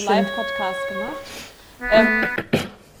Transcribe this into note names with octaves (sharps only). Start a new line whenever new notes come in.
C#5
B3